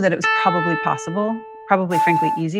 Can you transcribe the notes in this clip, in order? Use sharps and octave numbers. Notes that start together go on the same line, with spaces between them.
A4
A5